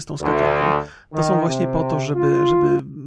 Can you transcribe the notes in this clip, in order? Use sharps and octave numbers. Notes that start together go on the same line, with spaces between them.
D2
D#3
C3
F4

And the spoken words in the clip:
z tą skakanką, to są właśnie po to, żeby, żeby